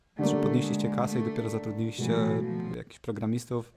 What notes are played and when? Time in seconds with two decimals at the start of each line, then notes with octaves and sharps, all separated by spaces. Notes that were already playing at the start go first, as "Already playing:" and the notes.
0.18 D3 G3 A3 A#3
0.63 G#3
1.08 A3
1.98 B2 E3 F#3 A3
2.43 F3